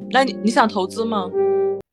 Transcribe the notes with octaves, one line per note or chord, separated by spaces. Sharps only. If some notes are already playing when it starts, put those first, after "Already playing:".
Already playing: A#1 A#2 G3 C4
C#5
G2 G3 C4 D#4
A#4
G#1 G#2 G3 G4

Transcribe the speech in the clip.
那你你想投资吗？